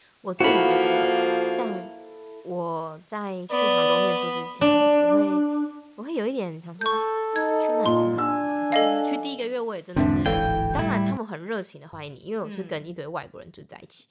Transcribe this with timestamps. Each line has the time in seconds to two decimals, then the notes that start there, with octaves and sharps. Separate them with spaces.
0.40 F3 A#3 E4 F#4 A4 B5
3.51 B3 D5
4.61 D4
6.81 A4 C#6 G6
7.36 D#4 G#6
7.86 A#2 C6
8.18 D4 G#5 E6
8.72 A4 D#5 F5
9.96 E2 G#2 D3 C4 D4 E5
10.26 D1 G#1 E3 A4 C#5 F5 G5
10.79 A2 G3 E4